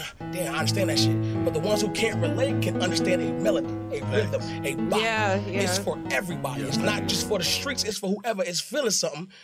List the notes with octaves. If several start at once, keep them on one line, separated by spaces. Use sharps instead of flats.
E3
A2
A2
E3
E3 G#4
G#4
A2
D4
A2 B3
B3
E3
B3
E3
G#2
G#2
E3
E3 A3
G#2
G#2 B3
E3
F#3
C#3 G#3
C#4
E3 A3
B3
F#2
F#2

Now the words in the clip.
ah, Damn, I understand that shit. But the ones who can't relate can understand a melody, a rhythm, a bop. Yeah, yeah. It's for everybody. it's not just for the streets. It's for whoever is feeling something.